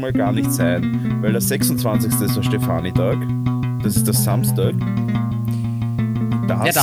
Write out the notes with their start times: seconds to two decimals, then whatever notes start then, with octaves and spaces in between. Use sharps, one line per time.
0.10 B2
0.15 C4
0.26 B2
0.37 C#4
0.44 B2
0.60 B2 B3
0.77 B2 A3
0.82 A#3
0.93 B2
1.05 A3
1.10 B2
1.27 B2 G3
1.44 B2
1.60 B2 B3
1.78 B2
1.94 B2 A#3
2.11 B2
2.28 B2
2.45 B2
2.62 B2
2.78 B2
2.95 B2
3.12 B2
3.29 B2
3.46 B2
3.62 B2
3.80 B2
3.85 G#3
3.96 B2 A3
4.13 B2
4.18 G#3
4.30 B2
4.41 G#3
4.47 B2
4.63 A#2 F#3
4.80 A#2
4.86 G3
4.97 A#2
5.08 G#3
5.14 A#2
5.31 A#2
5.47 A#2
5.64 A#2
5.81 A#2
5.98 A#2 A3
6.15 A#2
6.21 A3
6.31 A#2
6.43 G3
6.48 A#2